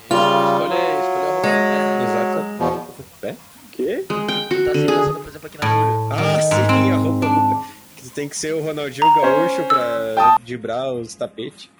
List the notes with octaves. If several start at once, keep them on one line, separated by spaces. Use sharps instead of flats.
C#3 G3 F4
F#3
G#3
E2 B2 F3
G#3
G5
F#4
D3
G#4
A2
D#3
G#2
C4
D4
A#5
C#4 C5
E6
G5 A5 D#6